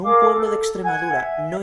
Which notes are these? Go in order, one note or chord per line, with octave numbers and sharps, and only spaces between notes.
G#4 A#4 F5 D6
A4
F#5 G#5 G#6
E5